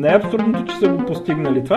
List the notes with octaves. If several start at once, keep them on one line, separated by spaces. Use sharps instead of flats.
G#3
F3
G#3
F3
F4
C#4
B3
F3
F4
C#4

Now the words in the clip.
Най-абсурдното, че са го постигнали това,